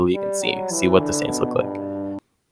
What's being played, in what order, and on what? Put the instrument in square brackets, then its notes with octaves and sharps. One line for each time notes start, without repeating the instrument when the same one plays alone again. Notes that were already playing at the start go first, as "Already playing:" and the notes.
[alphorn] G3
F#3
E3
D3
B2
G2